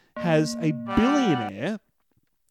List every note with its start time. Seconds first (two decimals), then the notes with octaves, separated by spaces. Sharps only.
0.16 A#3
0.88 G3 D5 F#5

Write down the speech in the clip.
has a billionaire,